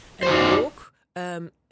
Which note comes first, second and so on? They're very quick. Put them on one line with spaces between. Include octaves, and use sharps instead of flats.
C5 F#4 D#4 D5